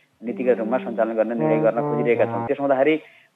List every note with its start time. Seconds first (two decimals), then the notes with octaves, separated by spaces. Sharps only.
0.26 G3
1.39 D#3
1.77 D3
2.14 A#2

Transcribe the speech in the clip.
नीतिगत रूपमा सञ्चालन गर्न निर्णय गर्न खोजिरहेका छौँ। त्यसो हुँदाखेरि